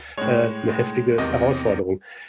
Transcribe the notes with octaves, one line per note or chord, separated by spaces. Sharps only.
A2 G#3 C#5
A2 G#3
E2 C3 D#3 D#5